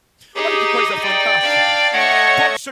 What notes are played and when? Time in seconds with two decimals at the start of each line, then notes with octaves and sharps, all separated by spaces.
0.35 D#4 G4 G#4
1.02 D5 G5
1.42 D4 F5
1.93 A3 C#5 D#5 F#5 C#6